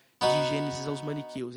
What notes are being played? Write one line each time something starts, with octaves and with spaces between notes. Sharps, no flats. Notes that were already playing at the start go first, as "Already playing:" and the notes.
B3 D#4 F#4